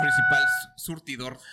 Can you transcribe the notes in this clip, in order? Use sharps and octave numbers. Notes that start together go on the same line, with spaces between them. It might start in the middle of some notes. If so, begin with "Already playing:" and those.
Already playing: F#5